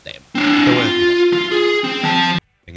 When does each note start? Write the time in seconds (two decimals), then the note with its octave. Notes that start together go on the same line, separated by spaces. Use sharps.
0.35 C4 D4
0.71 F4
1.33 F4
1.52 G#4
1.84 C4
2.03 F3 A5